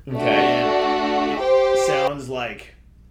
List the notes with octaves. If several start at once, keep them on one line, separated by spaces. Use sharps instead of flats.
A3 D4 F#4
G4 C5 G5